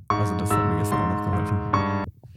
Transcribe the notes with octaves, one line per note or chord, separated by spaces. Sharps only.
G#2 C#6
G#2 E6
G#2 C6
G#2
G2 C#6